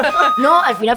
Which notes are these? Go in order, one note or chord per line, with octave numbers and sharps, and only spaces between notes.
D#6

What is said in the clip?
no, al final